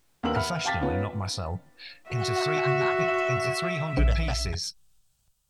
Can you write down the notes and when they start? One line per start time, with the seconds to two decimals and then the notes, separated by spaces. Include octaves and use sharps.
0.23 D#2 B3 D4 A#4 E6 F#7
0.35 E5 F#5 B5 F6
0.65 F5 G5 A5 D6 A6 B6
0.81 B3 C#4 D#4 F4
2.11 F#4 E5
3.97 A#1